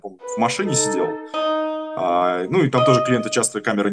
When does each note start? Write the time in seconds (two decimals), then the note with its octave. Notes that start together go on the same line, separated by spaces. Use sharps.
0.21 B4
0.63 D#4 A4
1.34 D#4
2.78 D#5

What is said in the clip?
помню, в машине сидел. А, ну, и там тоже клиенты часто камеры